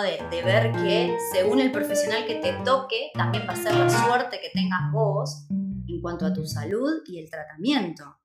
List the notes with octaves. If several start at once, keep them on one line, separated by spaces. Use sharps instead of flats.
E2
A#2
F3
A#4
G2
G#4
D4
D5
A4
D#4
G2
G3
A#2
F5
F4
B2 D#3 F4
G#3 A#3 B3
F#3
D3
G3
B1
F#3
D#3
A2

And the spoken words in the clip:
De, de, ver que según el profesional que te toque, también va a ser la suerte que tengas vos en cuanto a tu salud y el tratamiento.